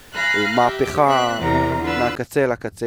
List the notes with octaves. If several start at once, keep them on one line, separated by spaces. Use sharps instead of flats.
F5 G#5 A#5 B5 F6 F#6
G4 E5
C4 E5 F#6
E2 C3 A#4 A#5
D3 F4 B4 E6